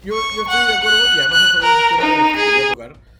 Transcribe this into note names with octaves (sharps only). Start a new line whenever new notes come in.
C#6
F#5
F#6
F#6
A#4
D#4
G#4